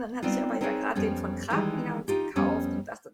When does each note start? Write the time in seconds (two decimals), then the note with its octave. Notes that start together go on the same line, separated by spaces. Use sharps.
0.22 G3 B3 C4 D#4 F4
0.61 C4 D#4 G#4 A#4 B4 C#5
0.95 F2 G3 B3 C#4
1.50 D#3 E3 G3 G#3
2.08 D#4 F4 G4
2.36 F2 G3 B3 C#4